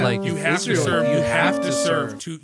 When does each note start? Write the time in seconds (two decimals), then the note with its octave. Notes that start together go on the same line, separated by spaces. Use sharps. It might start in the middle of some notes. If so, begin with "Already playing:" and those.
Already playing: G3
0.92 A#3 D5
1.43 C#4